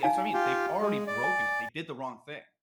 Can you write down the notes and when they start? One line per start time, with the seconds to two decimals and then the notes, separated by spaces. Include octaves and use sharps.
0.03 D#4 F5 G#5
0.34 F4 G4
0.81 G#3
1.07 D5
1.24 G#5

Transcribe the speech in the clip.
That's what I mean. They've already broken it. They did the wrong thing.